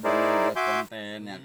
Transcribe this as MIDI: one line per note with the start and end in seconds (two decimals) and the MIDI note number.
0.04 0.48 63
0.04 0.48 64
0.04 0.48 68
0.04 0.48 70
0.04 0.48 72
0.04 0.48 74
0.56 0.80 66
0.56 0.80 76
0.56 0.80 80
0.56 0.80 84
0.56 0.80 86
0.56 0.80 91